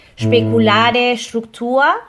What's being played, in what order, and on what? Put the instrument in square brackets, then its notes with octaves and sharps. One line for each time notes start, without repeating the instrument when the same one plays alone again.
[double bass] A2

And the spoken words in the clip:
spekulare Struktur,